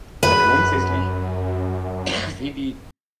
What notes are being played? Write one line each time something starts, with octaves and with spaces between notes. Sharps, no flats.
F#2 B4